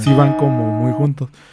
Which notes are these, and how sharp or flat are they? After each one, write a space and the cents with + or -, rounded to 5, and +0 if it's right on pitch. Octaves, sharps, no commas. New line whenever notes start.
D#4 +0 D#5 +35 G#5 +10